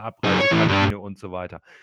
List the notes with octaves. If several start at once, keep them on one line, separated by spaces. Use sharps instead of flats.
F#2 G#4
C#5
A2 E3
G2 D4